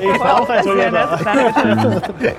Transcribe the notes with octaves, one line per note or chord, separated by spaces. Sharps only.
B5
D6
A5
A2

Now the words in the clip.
Ich war auch ein Toyota.